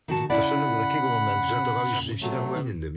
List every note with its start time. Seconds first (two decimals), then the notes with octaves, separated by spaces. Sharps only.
0.08 D#3 F#4 A5
0.30 C#3 E4 D5 F#5 B5
2.21 F#3 A3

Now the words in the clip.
Do, doszedłem do takiego momentu, Żartowałeś że musiałem, innym.